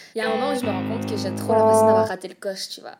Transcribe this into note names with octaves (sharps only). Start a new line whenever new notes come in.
B4 G5
G#2 C4
A3